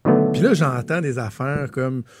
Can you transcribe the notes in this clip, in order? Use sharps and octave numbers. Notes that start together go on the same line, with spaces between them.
B2 D3 D#3 F#3 A3 B3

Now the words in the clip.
puis là, j'entends des affaires comme